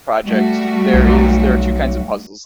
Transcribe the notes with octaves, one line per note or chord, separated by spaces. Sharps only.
G3 A3 F#4
B1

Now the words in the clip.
Principle there is there are two kinds of puzzles.